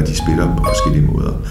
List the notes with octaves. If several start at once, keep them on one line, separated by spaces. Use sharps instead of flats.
A1 F2 G#5
C5 D#5 C#6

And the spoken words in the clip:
de spiller på forskellige måder.